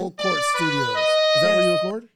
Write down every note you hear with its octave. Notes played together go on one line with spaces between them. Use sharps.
D5
B4
D#5